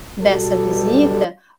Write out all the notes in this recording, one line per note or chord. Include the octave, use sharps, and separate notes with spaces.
B1 B2 G3 A4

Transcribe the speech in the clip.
dessa visita